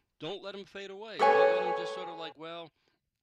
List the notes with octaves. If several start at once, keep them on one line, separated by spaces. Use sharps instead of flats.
A4 B4 C#5 G#5